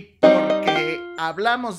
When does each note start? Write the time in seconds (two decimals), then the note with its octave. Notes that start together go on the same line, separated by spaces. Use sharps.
0.23 G3 C4 D#4 D#5
0.50 D#5
0.67 G4
0.75 F4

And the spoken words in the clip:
porque hablamos